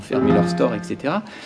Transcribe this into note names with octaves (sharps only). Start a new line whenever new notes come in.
C3
E2
F3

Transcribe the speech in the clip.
fermer leur store, etc.